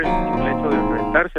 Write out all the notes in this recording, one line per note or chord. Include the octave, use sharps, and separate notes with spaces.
D#3 F3 F#3 A#3
A#2 C4
G#2 C4 E4
C4 F5